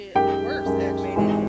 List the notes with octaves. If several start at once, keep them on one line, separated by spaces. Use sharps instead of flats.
F#2 D#3 G#3 G4 G5
F#2 D#3 G#3
G#1 G#2 E3 G#3